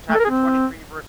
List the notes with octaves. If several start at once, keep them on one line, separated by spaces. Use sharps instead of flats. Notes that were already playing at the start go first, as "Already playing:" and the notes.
A3
A4
A#4
G#4
C4